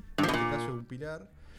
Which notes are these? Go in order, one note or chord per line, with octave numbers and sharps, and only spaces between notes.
G2
F3
B2
A#2